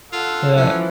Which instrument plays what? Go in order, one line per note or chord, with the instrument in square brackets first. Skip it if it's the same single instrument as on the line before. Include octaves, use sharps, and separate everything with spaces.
[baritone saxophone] F4 [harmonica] A4 F#5 E6
[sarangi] E3 [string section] F3 [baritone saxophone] C#4